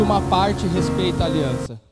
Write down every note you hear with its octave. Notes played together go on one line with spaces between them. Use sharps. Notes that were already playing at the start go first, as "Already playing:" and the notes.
Already playing: F1 D#2 C#3 F#3 F4
F1 F2 D#3 A#3
C4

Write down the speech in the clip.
uma parte respeita a aliança.